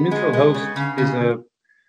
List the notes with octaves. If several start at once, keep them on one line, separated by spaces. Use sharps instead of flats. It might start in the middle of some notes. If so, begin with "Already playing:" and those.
Already playing: B3
G#3
G#3
C#3
C#3
C#3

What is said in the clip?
neutral host is a